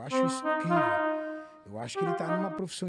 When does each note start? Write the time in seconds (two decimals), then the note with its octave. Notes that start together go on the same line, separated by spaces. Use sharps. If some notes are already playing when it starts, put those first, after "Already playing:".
0.12 C4
0.44 D#4
0.70 F4
0.76 D#4
1.96 G4
2.06 F4
2.28 D#4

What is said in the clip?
acho isso incrível. Eu acho que ele tá numa profissão